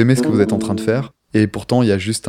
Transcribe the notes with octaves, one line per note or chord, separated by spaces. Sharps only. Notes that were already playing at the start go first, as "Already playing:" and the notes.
B2
D#3
B2
C#3
A2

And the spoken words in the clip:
aimez ce que vous êtes en train de faire, et pourtant il y a juste